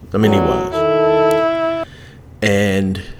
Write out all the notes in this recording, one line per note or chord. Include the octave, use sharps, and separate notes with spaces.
A1 F#3 G3
D#3 E4 A4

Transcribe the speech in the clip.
I mean, he was. And